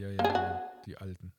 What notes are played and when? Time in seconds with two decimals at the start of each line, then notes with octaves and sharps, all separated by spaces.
0.19 A#3
0.24 G#4
0.30 D4
0.35 F#4